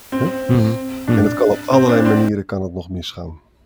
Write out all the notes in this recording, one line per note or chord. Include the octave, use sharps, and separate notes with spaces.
C4
D4
C4
D4
C4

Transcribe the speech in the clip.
Hè? Mm -hmm. En het kan op allerlei manieren kan het nog misgaan.